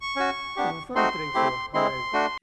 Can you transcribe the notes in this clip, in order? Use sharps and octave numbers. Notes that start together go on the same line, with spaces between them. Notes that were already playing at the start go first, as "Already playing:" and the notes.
Already playing: C#6
C#4 F#4
B3 D4 G4
A3 C4 D#4 F#4 C6
A3 C4 E4 G4
G#3 C4 E4 C6
A3 D4 F#4